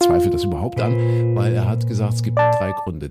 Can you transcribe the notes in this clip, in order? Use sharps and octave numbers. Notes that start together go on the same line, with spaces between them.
F4
A#2 B4 C5
D5 A5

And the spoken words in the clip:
zweifelt das überhaupt an, weil er hat gesagt, es gibt drei Gründe.